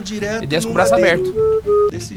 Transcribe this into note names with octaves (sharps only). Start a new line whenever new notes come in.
C#5
F#4
A4
G#4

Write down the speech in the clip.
direto ele desce com o braço madeiro. aberto. Desse